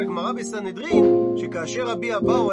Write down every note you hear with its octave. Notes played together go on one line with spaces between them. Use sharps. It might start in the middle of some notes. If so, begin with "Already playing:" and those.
Already playing: G3 A#3
A#2 G#3 C4 F4 G#4
A#2 G3 C4 G4